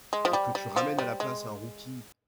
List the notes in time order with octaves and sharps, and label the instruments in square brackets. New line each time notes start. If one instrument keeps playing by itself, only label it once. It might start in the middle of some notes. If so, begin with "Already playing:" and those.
[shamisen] G#3
F3
G3
G3
F3
G3
G#3